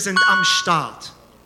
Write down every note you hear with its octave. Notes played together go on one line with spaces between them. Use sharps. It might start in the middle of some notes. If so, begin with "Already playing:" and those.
C#6 F#6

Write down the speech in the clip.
sind am Start.